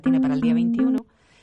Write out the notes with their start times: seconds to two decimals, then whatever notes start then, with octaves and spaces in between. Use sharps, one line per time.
0.06 C4
0.42 A#3
0.79 C4